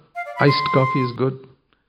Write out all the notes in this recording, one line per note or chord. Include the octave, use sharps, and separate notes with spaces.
F5
D5
B5
C6